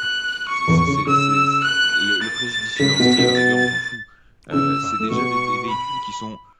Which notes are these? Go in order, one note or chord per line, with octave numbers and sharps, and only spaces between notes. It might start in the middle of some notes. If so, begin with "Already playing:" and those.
Already playing: F#6
C#6
E2 E3
C#3
C#3 E6
F#6
A6
C#3 B6
B2 B3
B2 B3
A6
C#3 C#4 E6
A3
B2 B3 C#6
B5